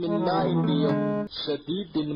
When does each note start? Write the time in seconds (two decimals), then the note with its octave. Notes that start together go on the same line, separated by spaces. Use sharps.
0.05 G#3
0.16 F#3
0.28 E3
0.38 E2 D3
0.52 E3
0.64 F#3 A3
0.77 G#3
0.89 D3